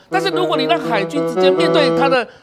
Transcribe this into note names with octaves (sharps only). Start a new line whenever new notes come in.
E3
D#3
D#3
E3
E3
F#3
E3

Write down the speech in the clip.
但是如果你让海军直接面对他的